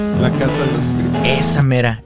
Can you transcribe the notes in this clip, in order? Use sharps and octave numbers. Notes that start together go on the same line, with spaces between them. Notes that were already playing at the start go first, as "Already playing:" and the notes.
Already playing: G#3
E2
D3
B4
E2 A4
B2
E2
A3 G#4
E2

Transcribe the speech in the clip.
¿no? ¿La casa de los espíritus? Esa mera.